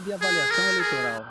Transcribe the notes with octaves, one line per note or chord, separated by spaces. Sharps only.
G#4
A#4
G#4